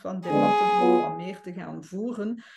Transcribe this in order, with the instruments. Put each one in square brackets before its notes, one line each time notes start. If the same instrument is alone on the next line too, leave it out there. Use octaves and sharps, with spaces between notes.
[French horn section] F2 D3 G#3 B3 D4 [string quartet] G#4
[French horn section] F#3 B3 F4